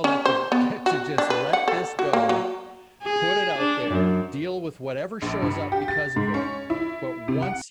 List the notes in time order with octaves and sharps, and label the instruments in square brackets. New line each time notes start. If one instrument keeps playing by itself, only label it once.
[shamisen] C#4
C5
B3
F#4
D4
B4
F#5
A4
F#4
A#3
F#3
[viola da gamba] G#4
D4
F#2
[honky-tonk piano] A#1
G2
G4
A6
G#2
C#4
E4
C3
F#5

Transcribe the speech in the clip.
let to get to just let yeah. this go, put it out there, deal with whatever shows up because of it. But once